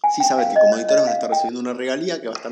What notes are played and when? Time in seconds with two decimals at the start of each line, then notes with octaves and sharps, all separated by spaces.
0.04 G#5
0.20 G5
0.38 F5
0.56 D#5
0.72 C#5
0.89 D#5
1.07 F5
1.32 G5